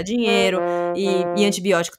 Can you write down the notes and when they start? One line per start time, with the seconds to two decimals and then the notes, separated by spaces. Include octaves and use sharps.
0.25 A#3
0.55 F3
1.04 F3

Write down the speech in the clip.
dinheiro, e, e antibiótico